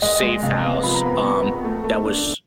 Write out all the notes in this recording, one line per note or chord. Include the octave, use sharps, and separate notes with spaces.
G#3 D#5
G#3
C3 F5
B3
F3 B5
A#5
B3 B5
B3 C#6
B3
A3
A3
D4